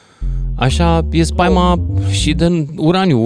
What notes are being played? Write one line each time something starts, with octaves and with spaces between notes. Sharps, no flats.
F1
D2
C2
F2
G2
A#1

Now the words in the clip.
Așa e spaima no. și de uraniu.